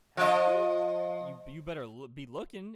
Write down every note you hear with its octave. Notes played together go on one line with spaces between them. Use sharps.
F3 D#5